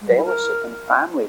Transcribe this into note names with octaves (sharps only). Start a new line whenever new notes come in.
G#3
F#3
E4
A#4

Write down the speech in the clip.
fellowship and family